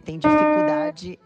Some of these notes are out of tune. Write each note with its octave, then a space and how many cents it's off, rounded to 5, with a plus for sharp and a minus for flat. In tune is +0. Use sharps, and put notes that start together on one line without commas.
D#4 -45